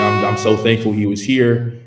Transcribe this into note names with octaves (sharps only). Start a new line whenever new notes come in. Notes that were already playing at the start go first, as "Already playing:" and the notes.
Already playing: F#4